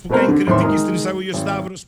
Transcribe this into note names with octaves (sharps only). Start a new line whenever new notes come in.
B2 A3 B3 C4 A#4
D3
A1 D#2 E3 C4 E5 C6
D#3 G#3 G#4 A#4
G#1